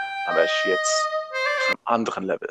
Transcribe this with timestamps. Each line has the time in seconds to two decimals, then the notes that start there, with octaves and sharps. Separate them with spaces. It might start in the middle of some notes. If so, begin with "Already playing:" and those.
Already playing: G5
0.30 D#5
1.33 C5
1.46 D5
1.58 C5